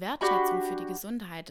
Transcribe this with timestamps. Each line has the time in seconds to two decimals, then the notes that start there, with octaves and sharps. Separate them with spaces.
0.21 D4 F#4 G4 B5